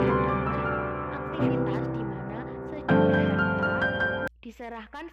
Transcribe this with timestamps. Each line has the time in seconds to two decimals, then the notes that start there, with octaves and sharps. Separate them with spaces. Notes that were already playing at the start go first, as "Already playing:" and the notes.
Already playing: D2 C3 G3 B3 D5
0.09 C6
0.28 D6
0.46 E6
0.65 F6
1.39 C2 C3 E3 B3
2.88 G2 D3 F3 A3 C4 G6
3.14 G6
3.39 F6
3.63 F6
3.82 G6
4.00 G6